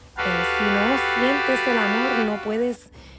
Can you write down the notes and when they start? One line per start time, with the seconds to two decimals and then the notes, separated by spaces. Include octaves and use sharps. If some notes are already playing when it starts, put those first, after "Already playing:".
0.17 F#4 G4 A4 B4 F5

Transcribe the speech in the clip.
Eh, si no sientes el amor, no puedes